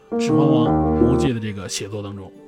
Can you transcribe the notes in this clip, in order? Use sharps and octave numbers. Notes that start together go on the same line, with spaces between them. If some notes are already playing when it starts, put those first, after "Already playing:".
A#3
D#3
D#4
D#2
A#3
F3